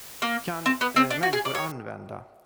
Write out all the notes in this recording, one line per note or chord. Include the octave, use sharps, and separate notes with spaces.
A#3
C4
B3
C4
D4
F#4
G#4
D5
C#5